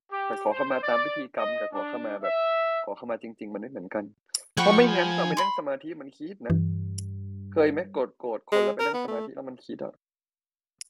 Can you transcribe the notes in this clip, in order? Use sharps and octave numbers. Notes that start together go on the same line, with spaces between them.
G4
C5
D5
D#5
D4
E5
F3 F#5 G5 B5 C#6
G#5
B5 C6
G2 E3
G#3
A#4
B3
A3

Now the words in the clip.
แต่ขอขมาตามพิธีกรรมกับขอขมาแบบขอขมาจริง ๆ มันไม่เหมือนกันเพราะไม่งั้นตอนไปนั่งสมาธิมันคิดนะเคยไหมโกรธโกรธคนแล้วไปนั่งสมาธิแล้วมันคิดอะ